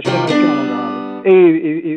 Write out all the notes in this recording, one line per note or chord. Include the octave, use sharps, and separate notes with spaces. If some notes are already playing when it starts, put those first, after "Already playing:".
C3 D#3 F#3 G3 F4 G4
G3 B3 D4